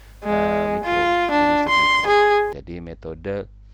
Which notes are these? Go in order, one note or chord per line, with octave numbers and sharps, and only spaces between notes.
G#3
F4
D4
C6
G#4